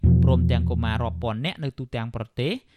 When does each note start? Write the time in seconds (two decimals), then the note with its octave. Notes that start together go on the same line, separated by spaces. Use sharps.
0.03 E2 B2 F3